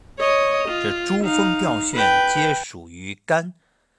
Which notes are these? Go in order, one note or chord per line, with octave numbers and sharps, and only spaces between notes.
C#5 D#5
F4
D#4 F5
B4 G5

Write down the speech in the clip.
这珠峰吊旋皆属于肝，